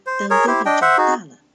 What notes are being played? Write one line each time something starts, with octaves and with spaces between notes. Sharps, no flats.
C5
G#4 A#4 C#5
E4 G4 C5
D4 D#5 G5
C5 E5 F#5
D#4 F#4 G#4